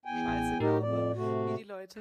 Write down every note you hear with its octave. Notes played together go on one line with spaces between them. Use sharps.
E2 G5 G#5
A1
A2 D#4 G4 A#4
F2 D5
C3 A3 F#4